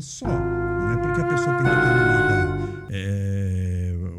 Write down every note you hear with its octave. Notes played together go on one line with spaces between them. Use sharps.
G#1 F4
G1 G2 D3 D#4 F#4 F#5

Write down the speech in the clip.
só. Não é porque a pessoa tem determinada é,